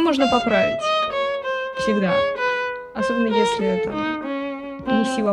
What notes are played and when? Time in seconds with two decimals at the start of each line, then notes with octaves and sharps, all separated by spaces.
0.19 F5
0.51 E5
0.82 D#5
1.13 C#5
1.44 C5
1.75 C5
2.07 C#5
2.38 B4
2.99 C5
3.31 A#4
3.62 A4
3.93 D#4
4.24 C#4
4.86 C4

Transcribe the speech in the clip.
можно поправить. Всегда. Особенно если там есть сила